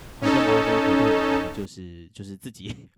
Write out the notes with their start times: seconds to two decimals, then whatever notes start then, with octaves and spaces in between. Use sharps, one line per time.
0.22 C#4 D#4 A4